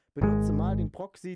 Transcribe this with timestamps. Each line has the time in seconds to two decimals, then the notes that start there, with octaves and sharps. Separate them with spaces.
0.21 G#1 G#3